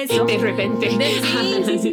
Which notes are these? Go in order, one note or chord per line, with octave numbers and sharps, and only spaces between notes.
A#2 A#4
C4
A#2
A#2
C4
C4
A3